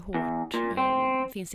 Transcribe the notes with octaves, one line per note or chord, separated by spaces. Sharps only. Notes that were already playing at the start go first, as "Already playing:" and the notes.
E2
A#2
C4